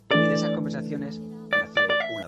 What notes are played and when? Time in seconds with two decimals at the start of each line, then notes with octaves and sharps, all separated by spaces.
0.11 E3 A3 D4 A4 D5
1.53 D5
1.77 D5
1.90 D5
2.00 E5